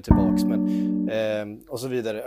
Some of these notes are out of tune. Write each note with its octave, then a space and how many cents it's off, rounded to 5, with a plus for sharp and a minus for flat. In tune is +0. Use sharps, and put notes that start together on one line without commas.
F#3 +35 A#3 +0 D4 +20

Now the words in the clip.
tillbaks men eh, och så vidare.